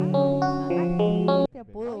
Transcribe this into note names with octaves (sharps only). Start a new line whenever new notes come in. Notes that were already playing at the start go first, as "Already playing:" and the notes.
Already playing: D3 F#3
C#4
F#4
F3
G#3
C#4